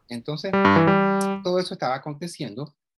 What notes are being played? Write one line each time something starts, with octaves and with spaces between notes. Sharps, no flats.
G3
G2
E3
G3